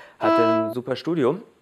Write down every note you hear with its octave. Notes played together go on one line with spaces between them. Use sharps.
E4